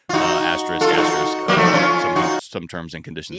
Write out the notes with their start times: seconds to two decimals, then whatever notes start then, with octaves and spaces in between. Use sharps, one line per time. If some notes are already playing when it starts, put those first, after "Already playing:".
0.09 F4
0.13 D#4 F#4
0.81 F4 A4
0.93 A4
0.97 D#4 F#4
1.48 F#3 A#3
1.57 F3 A3
1.65 C4 D#4
1.74 C#4 F4
2.16 D#4 F#4